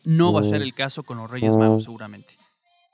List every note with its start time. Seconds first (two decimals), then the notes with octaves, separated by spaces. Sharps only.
0.25 G#2
1.42 A2